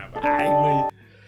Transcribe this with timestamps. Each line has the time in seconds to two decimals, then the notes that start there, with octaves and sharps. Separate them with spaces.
0.16 A4
0.23 D4
0.31 D5
0.39 G4
0.46 D#5